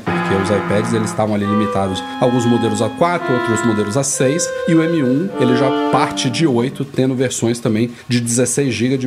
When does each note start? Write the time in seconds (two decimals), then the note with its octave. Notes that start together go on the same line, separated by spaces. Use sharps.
0.07 A1 F2 G5 G#6 D#7
1.42 G4 B4
1.84 C4 G#5
3.18 E4 F4
4.12 B4 C5
5.32 D4 A4 F5
6.08 G3